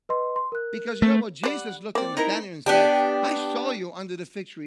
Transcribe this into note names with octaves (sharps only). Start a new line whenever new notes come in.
B4 D#5 C6
C6
A#4 F#6
A3
G3 C5 D5 F#5
A#3 C4 D5
D#4 E4 A#4
B3 D4 G4